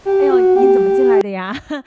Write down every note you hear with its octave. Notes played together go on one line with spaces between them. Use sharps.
G4
F#4
G4